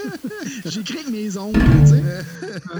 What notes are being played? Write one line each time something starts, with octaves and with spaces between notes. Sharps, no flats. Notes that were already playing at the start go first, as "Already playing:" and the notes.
A#3
B3
C3
D3